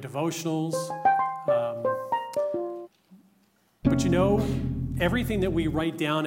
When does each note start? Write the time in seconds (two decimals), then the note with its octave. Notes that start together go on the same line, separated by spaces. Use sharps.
0.73 C5
0.90 G#5
1.05 G5
1.19 C6
1.48 D5
1.85 C5
2.12 A#5
2.37 D5
2.54 F4
3.85 E1 C3 A#3 C#4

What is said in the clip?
devotionals. Um, but you know, everything that we write down,